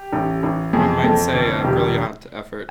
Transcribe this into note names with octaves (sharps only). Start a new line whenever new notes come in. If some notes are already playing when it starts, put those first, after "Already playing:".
Already playing: G4
A1
A1
F2 G#4
F2 A4
G1
E1 G4